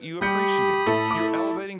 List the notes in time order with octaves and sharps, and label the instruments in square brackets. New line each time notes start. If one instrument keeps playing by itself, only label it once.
[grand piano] G3 G6 C#7 [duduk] G4 [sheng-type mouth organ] B5 D#6
[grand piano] A2 [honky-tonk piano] A3 A4
[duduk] E4 [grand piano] D6